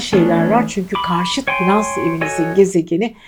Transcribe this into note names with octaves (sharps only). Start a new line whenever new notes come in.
E3 A3 B3 C#4 D4
B5 D6
C#5 G5 G#5 C6
F#4 A4 C#5 D#5 G#5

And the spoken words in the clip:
şeyler var. Çünkü karşıt finans evinizin gezegeni